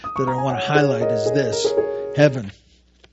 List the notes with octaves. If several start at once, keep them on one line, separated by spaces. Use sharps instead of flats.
D#6
C#6
A#5
G#5
C#5 F#5
G#4 C#5
A#4 D#5
G#4 C#5
A#4
G#4 C#5
G#4 C#5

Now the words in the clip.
that I want to highlight is this heaven.